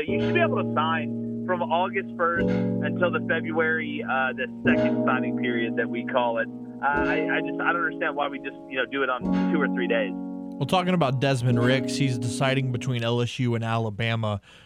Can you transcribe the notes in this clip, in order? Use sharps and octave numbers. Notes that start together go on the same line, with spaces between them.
A#2 G#3 D#4 G#4
A#2 F#3 C#4 G#4 B4
B2 A#3 D#4 G#4
E3 G#3 C#4
F#3 A#3 C#4
B2 G#3 C#4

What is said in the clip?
You should be able to sign from August 1st until the February uh, the second signing period that we call it. Uh, I, I just I don't understand why we just you know do it on two or three days. Well, talking about Desmond Ricks, he's deciding between LSU and Alabama.